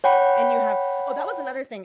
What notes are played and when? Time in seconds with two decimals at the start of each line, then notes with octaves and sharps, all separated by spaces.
0.04 C#5 F#5 G5 B5